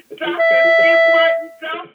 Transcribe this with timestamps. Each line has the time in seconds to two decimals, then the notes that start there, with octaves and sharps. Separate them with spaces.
0.39 E5